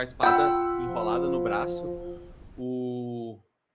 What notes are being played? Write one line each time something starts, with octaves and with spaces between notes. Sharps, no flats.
F4 F#5 G5 B5 E6
F3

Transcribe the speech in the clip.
a espada enrolada no braço, o,